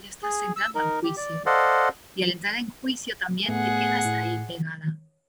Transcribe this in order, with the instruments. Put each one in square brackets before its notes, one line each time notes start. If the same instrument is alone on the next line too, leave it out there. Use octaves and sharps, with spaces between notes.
[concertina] G#4
E6
D#4 A#4
G4
D5
A4 C5 D5 D#5 F5 F#5
[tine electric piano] A2 A3 B3 [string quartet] G#4 F#5
[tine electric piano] A2